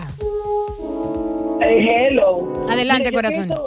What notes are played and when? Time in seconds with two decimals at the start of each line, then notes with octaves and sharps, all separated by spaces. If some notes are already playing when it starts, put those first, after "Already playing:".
0.19 G#4
0.80 A3 C#4 D#4 E4
2.34 B2 D3 G#3 B3 C4 F#4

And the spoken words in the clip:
María. Eh, hello. Adelante, Mire, yo corazón.